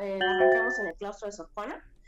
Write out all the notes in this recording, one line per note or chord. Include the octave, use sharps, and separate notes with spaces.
F#4 F#5 G6 A6 F#7 G7
F#4 C5 E5 G5 A6
A6